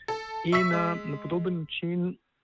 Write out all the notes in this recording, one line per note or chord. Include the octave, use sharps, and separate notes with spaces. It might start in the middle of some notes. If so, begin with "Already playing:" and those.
A4
E5 C#6 E6 B6
G#3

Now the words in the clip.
In uh, na podoben način